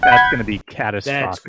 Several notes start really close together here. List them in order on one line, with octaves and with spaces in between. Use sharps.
F#5 G6 B5 G#6